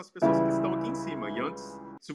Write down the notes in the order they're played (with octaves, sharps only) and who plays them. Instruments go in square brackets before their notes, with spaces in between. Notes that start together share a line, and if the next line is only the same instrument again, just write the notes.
[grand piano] C#2 C#3 E3 G3 [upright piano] E4